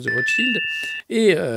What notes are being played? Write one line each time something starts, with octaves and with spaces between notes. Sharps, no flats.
A6
A6
E7
F7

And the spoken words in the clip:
de Rothschild. Et